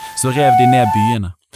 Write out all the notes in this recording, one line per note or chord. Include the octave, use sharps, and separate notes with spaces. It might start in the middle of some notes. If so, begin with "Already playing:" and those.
Already playing: A5
F#5
A5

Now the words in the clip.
Så rev de ned byene.